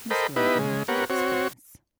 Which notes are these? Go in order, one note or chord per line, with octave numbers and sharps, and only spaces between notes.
A4 A#4 C5 D#5 G5 B5
B3 D#4 E4 G4 B4
C#3 G#3
B3 G4 A#4 C#5 F#5
C4 F#4 C#5